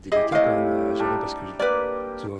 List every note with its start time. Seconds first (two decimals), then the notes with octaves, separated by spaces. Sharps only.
0.12 E4 G4 G#4 D#5
0.32 A2 C3 D#5 F5
0.99 G3 D4 D#4
1.59 A#3 G4 B4 D5